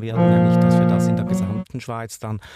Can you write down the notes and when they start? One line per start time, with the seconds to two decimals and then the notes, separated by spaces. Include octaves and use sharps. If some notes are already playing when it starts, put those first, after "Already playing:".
0.11 A#2 F3
1.27 F#3